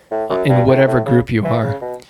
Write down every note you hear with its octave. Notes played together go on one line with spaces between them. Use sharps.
A2
F#2
G2
A2
A2
C#3
E3
C#3
B2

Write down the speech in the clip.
uh, in whatever group you are.